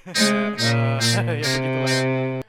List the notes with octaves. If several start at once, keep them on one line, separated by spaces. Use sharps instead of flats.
G#3 D#4
A#2 D#4
A#2 C4
C3 A#3
C4